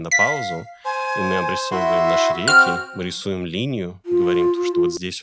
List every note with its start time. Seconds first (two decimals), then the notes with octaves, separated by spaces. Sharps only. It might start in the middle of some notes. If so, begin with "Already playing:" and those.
0.11 F5 B6
0.85 C5 G#5
1.71 E4 F#4 E5 C6
2.48 C4 F#4 F6
4.06 F4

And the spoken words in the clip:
на паузу, и мы обрисовываем наши реки, мы рисуем линию и говорим, что вот здесь